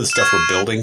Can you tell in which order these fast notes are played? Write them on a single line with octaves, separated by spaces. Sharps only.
E7 F6 C7 G#6 C#6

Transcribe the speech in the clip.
the stuff we're building.